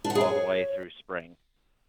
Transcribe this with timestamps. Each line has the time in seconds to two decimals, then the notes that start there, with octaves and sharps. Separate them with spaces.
0.04 D4
0.10 F#5
0.15 G#4
0.21 C#5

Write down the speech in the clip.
all the way through spring.